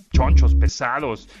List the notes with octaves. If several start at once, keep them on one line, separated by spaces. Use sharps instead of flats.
C#2